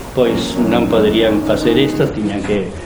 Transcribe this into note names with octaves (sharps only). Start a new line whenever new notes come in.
F#3 A#3 C#4
F#2 D#3 F#3 A#3 C#4
F#2 E3 B3 D#4
D#3 A#3 C#4
E2 D#3 G#3 D#4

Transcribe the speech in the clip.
pois non poderían facer isto, tiñan que